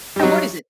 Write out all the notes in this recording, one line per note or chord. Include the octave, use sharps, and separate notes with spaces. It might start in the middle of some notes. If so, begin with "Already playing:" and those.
F#3 G3 D#4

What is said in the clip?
and what is it?